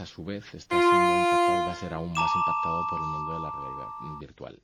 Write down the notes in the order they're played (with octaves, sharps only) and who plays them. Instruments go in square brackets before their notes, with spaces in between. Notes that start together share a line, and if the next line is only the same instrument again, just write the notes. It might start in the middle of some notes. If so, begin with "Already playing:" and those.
[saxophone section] F4
[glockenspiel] A5 A#5 D6 E7